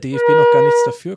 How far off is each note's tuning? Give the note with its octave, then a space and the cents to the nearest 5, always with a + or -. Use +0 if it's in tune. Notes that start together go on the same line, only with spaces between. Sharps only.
A#4 +40